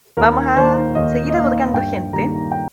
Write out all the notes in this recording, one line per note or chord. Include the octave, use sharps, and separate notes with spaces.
D#2 A#4
D#3 A#3 C5
D#2 D#5
D#5
D#3 A#3 F5
G2 G5
D#3 G3 A#3 A#5
G5